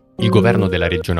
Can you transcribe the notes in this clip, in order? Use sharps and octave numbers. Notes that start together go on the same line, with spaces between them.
F#3 C5
C5
A#4